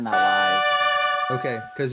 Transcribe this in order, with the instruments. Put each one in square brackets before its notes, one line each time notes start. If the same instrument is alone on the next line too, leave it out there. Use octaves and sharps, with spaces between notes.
[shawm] D5 [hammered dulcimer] F#5